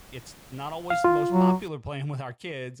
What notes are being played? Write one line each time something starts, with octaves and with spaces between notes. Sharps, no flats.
F5
F4
F#3